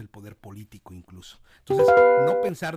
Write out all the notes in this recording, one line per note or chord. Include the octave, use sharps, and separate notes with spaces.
G4
B4
F5
B4